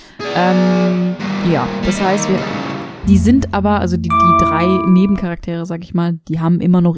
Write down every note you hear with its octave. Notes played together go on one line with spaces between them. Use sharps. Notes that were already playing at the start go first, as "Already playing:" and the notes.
G#4 D5
G2 A#3
G3
A#3 D#4
C#3 G3
F2 A3
E4 D6